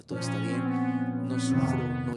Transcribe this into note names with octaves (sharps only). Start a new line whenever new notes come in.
A#2 F3 C#4
C#4
C4
B3
B3
B3
C4
F2 C3 D#3 B3
B3
B3